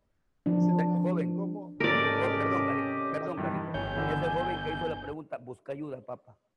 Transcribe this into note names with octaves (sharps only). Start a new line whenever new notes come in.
F3 D4
G#1 C3 C#4 G4 A4 A#4 D5 D#5
G2 D#3 E3
G1 C#5 G#5 G6
D3 E3